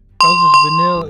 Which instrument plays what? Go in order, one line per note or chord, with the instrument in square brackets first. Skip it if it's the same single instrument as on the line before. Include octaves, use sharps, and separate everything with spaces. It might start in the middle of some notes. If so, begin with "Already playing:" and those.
[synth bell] C6
C6